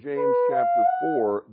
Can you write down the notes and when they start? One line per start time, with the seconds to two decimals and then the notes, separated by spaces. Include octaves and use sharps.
0.17 B4
0.52 F5
0.86 F#5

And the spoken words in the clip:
James chapter 4